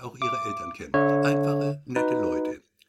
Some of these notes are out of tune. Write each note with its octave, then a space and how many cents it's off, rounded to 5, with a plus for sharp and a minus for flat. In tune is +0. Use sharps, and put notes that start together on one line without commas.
E5 +35 D6 +0
D3 -30 C#5 -15 E5 -5
D#4 +0 F#4 +0 B4 +0